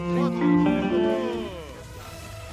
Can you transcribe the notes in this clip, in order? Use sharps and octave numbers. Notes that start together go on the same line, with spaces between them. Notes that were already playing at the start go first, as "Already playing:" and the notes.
Already playing: F3 F4
A#3
F3
D4
G3 A#3
G3
A3 F4
A#3